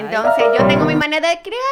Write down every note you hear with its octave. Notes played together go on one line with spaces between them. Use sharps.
D5 E5 F5 A#5 F6
A#4 D5 E5 F5 D6
A#1 C3 G3 C#5 E5 C6
D#3 B3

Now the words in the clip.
Entonces, yo tengo mi manera de criar